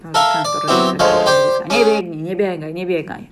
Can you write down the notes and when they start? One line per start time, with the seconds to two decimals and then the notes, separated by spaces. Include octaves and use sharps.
0.14 A4 A#4 E5 F5
0.45 D5
0.68 F#3 B3 C4 E4 G4
0.99 D2 F3 G#3 C#5 F5
1.26 G4 C5 D5 G5
1.70 C#4 G#4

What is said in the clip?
No, często rodzice krzyczą do dziecka, nie biegnij, nie biegaj, nie biegaj.